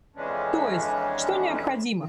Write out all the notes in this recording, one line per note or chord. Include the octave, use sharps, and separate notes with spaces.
F2 C#3 E3 G#3 C#4 D4